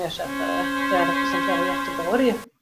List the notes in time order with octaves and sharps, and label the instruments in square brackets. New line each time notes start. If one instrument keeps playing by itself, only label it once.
[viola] C#4 C5